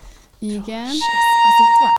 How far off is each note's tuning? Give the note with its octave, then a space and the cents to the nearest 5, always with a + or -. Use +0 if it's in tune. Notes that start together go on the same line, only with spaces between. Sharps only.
A#5 +0